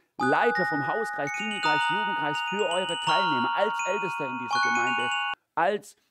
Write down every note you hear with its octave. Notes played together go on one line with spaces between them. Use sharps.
G#5 D#6 F#6
A#6
C#7
D#7
F7
F#7
A#5 D#6 F#6 F7
F7
F#7
F7
D#7
F7
F#7
F#7
F#7
A#5 C#6 F6 F7
D#7
G#5 C#6 F#6
C#7
D#7
F7
F#7
F7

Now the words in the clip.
Leiter vom Hauskreis, Teenie-Kreis, Jugendkreis für eure Teilnehmer, als Ältester in dieser Gemeinde, als